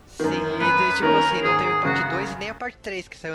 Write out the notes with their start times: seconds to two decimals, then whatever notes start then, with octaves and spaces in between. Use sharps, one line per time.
0.20 F#2 D#3
0.61 F#2 B4
1.02 D#3 A#3 C#4 A#4
1.43 G#1 G#4
1.64 G#4
1.85 F#2 C#3 F#4